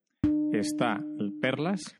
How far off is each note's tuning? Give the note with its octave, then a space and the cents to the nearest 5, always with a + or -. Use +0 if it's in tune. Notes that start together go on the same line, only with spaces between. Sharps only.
D4 +45